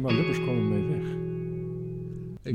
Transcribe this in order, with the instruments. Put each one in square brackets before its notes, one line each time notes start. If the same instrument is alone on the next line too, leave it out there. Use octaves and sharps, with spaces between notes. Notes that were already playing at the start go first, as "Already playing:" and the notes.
[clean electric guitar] B1 B2 E3 F#4 G#4 C#5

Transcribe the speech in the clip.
maar Lubbers kwam ermee weg. Ik-